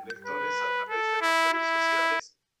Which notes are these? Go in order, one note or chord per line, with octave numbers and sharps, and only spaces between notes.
B4
A4
E4
E4